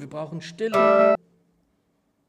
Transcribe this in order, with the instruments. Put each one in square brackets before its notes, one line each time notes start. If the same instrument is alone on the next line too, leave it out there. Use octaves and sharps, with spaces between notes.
[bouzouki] G3 [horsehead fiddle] A3 E5